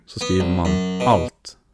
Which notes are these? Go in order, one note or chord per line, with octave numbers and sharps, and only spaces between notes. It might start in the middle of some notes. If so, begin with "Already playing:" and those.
B3
C2
F#2
B2